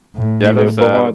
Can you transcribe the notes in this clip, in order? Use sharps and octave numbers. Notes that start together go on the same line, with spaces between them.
A2